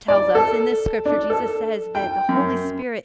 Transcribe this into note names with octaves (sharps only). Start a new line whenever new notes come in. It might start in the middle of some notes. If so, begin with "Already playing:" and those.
D5
A4
D4
A4
G5
F#2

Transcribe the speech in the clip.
tells us in this scripture, Jesus says that the Holy Spirit